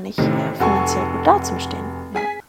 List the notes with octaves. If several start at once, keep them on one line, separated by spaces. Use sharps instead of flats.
A1 A2 C3 D#3
F1 F#4 A4 G#5 C#6
G#4 G#5 B6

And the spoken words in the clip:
nicht, äh, finanziell gut dazustehen, ja.